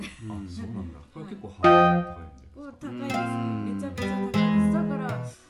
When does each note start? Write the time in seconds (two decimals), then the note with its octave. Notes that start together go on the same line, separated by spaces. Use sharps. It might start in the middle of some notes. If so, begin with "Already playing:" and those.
1.64 F3 D#5 G5
3.10 C4 F5
3.98 G3 B3
4.34 E3 G#3 C5
5.09 B2